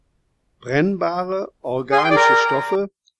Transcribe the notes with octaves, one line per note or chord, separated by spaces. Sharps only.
G#4
C6
G5
D5
A#4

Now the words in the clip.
Brennbare organische Stoffe